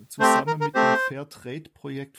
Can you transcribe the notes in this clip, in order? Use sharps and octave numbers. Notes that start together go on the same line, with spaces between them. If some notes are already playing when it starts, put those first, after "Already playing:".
A3 C4 G4 C5
C5
A#4
A#4
A3 C4 G4 C5